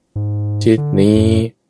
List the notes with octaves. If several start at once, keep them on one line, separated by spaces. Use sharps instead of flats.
G#2
D3
F#2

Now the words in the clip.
จิตนี้